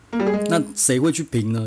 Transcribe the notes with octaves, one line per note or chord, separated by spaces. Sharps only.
A#3
G3
G#4
G#3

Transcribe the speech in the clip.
那谁会去评呢？